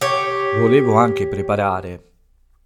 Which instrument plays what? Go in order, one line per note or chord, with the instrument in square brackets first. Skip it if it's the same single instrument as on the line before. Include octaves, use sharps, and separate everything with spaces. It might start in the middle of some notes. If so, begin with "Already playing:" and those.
[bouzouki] G4 C#5